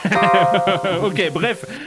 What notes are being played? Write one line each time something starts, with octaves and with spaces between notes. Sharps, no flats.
G4 C5 F5 A#5 D6 D#6